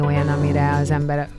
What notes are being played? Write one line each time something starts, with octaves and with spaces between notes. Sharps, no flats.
F#2 B4
C#5
C#3
F#4
F#2 F4
C#3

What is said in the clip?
olyan, amire az ember